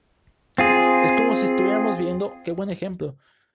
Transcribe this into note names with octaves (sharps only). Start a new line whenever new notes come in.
C4 F4 G#4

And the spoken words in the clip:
es como si estuviéramos viendo, qué buen ejemplo,